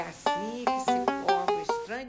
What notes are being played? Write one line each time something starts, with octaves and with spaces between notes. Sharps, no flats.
D4
C4
B3
C#4
G4
G#4
A#4